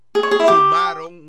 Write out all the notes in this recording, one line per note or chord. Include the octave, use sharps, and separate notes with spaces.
G#4
C#5
G#4
E4
G4